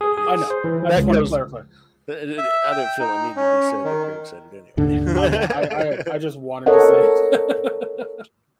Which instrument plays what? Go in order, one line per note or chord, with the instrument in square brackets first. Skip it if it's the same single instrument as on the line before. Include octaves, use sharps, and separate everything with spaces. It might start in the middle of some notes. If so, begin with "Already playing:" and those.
[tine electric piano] G#4
G#4
C5
E3
F3
C#2
[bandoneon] E5
G5
D#4
C#4
D#3
[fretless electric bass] D#2 G#2 D3 D4
[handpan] A4 A#4 C#5 D#5 F#5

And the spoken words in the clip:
But yes, I know. I That just want to goes- clarify. It- it- I didn't feel it needed to be said, but Greg said it anyway. I, I, I just wanted to say it.